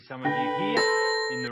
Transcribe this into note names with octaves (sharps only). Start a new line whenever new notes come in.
D3 B4 G5 A#6
A4 C5 A#6